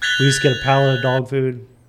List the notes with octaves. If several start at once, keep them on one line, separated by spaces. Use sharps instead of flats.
F#6 G#6 A6 B6 F7 G7